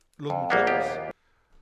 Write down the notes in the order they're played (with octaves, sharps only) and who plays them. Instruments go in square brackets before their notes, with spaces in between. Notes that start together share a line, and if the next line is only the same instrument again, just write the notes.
[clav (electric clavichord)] F2
[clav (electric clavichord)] A#1 A#3 B3 [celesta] F#5
[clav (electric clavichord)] D#2 F4 G4